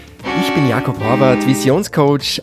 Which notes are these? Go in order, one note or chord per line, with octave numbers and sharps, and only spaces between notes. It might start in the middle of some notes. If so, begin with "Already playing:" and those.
C#4 D4 F#4
G#3 D#4 G4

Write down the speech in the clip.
Ich bin Jakob Horvath, Visionscoach,